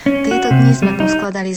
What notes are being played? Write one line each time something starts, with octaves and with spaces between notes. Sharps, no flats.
C#4
F#4
C3
G3
D#4